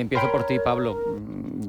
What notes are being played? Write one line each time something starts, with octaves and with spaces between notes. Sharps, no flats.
A#4 C#5 G5 B5 C6